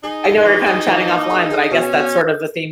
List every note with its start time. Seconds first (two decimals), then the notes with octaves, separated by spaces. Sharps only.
0.03 D#4 G#4
0.24 E4
0.46 E3
0.66 G#4
0.87 E3
1.08 A#3
1.30 G#4
1.50 G#4
1.71 B2 C#4
1.92 B2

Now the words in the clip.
I know we're kind of chatting offline, but I guess that's sort of the theme